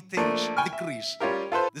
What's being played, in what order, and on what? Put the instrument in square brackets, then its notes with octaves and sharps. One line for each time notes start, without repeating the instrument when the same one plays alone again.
[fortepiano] F3 A3 A#3 D4
G5 G#5 C#6 F6
E5
G3 C#4 F4 G4 A#4
F4 A4 B4 C5